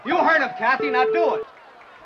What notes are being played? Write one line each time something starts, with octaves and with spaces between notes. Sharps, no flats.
F#5
A4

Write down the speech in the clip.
You heard him, Kathy. Now do it.